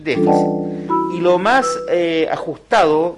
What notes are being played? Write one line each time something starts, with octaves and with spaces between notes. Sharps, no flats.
E3 G3 C#4 D4 F4 A4
B4 D5 D#5 F#5 G5 A5
E4 F#4 B5 E6
B4 E6